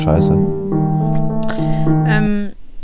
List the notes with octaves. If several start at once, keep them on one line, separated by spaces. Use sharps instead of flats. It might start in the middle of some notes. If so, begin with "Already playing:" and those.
Already playing: D#3
G2
G2
D#3
A3
A3
D#3
D#3